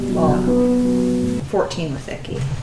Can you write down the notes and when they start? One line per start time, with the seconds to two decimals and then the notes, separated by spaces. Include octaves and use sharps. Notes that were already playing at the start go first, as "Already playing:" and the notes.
Already playing: B2 G3 G4
0.09 F#3
0.47 B2 B3 B4
0.85 F#3
1.22 A2